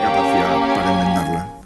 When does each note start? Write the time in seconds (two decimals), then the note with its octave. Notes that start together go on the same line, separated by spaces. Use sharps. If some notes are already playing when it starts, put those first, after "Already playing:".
Already playing: A#3 C#4 G4 G5
0.60 G#5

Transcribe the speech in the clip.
capacidad para enmendarla.